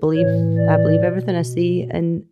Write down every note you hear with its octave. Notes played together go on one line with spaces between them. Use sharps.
A2 E3 C#5
D5
B2